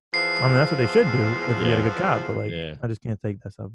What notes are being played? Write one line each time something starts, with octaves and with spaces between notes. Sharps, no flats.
E2 F3 C7